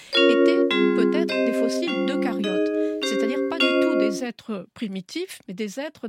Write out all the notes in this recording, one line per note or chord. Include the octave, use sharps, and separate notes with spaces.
C#4 F4 A#4 C#5
G3 C4 F4 G#4
C4 G4 C5 D#5
G3 C#4 F4 C5
D#4 G#4 D#5
C#4 G4 C5
C#4 F4 C5 D#5